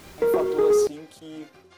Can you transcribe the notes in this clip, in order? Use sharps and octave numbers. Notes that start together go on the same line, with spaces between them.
A#4
F#4
G#4
G#4